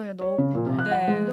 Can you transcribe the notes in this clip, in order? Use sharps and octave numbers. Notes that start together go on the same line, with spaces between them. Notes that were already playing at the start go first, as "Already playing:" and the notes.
C#5
C#3
A#2
C3
F#6
F#5
G#3